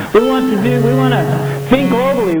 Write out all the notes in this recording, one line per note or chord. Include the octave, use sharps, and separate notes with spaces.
A4
C#3
F#3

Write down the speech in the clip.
we want to do, we want to think globally.